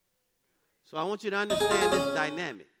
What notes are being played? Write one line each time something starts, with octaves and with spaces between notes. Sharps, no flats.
D#4
G#4
F4
G#4
C#4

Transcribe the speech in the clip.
So I want you to understand this dynamic.